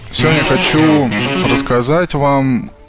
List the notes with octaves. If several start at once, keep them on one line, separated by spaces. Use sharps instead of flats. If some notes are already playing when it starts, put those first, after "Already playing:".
B2
C#3
D#3
F#3
F#3
B2
B2
G#2
G#2
B2
C#3
F#3
C#3